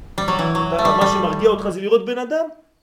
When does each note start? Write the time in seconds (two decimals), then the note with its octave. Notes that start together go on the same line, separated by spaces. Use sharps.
0.18 G3
0.28 F#3
0.39 E3
0.55 F#3
0.79 A3
0.85 G3
1.01 G3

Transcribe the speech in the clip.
אתה, מה שמרגיע אותך זה לראות בן אדם?